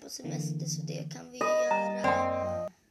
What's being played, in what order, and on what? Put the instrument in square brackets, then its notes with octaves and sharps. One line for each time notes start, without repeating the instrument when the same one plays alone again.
[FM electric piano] D3 E3 A#3
[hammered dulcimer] D#5 [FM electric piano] B5
[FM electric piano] G3 G4 A6 [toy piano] A#5
[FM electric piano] F#2 A#3 [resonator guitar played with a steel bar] C4 [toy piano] D5 G5